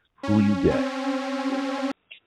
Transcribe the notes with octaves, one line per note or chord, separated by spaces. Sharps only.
C#4
C4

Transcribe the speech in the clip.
Who you got?